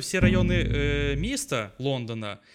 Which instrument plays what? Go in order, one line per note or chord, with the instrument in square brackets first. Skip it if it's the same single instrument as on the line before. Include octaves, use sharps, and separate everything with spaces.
[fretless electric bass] A1 G#2 B2 G#3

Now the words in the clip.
всі райони е, міста Лондона,